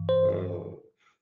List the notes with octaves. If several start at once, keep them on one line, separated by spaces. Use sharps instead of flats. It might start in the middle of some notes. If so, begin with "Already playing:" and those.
Already playing: G2 E3
C5